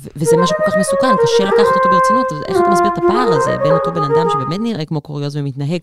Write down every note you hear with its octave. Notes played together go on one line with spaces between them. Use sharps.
A#4
C5
D#5
D#5
D#5
C#5
C5
A#4
A#4
G4
A#4
C5
G4
F4
F4
G#4
A#4
C5
D#5
C#5
G#4
G#4
G#4
A#4
G#4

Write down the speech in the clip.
וזה מה שכל כך מסוכן, קשה לקחת אותו ברצינות. איך אתה מסביר את הפער הזה בין אותו בן אדם שבאמת נראה כמו קוריוז ומתנהג